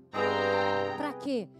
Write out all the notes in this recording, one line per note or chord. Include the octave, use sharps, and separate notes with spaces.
G2 B3 C4 G#4 D#5 G5 A#5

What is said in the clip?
Para quê?